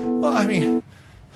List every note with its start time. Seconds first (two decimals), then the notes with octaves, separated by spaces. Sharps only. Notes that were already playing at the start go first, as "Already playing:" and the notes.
Already playing: B3 E4 A4
0.57 B3 E4 A4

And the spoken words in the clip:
well I mean,